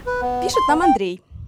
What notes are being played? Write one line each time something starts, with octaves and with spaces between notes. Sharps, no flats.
B4
B3
C6
B3
G5